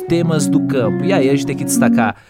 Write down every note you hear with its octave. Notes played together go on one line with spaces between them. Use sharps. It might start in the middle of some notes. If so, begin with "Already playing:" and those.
Already playing: F#4
C3
F#3
C#4
C3
C3
F#3 F4
C#4
C3
C3
F#3
C#4
A#3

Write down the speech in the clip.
temas do campo. E aí a gente tem que destacar